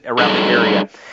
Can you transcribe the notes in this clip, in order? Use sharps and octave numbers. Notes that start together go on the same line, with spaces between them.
F#3 G3 D4 D#4 G#4 A4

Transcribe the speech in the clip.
around the area,